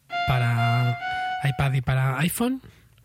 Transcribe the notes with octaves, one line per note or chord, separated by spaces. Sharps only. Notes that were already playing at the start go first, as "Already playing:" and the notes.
F5
F5
F#5